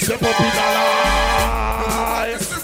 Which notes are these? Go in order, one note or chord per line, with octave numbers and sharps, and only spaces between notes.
D5 G5 G#5 B5 C6